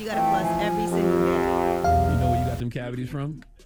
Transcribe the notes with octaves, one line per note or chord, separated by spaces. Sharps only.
F2 E3 A3 G5
F3 G#5
F2 G4
B1 E2 F5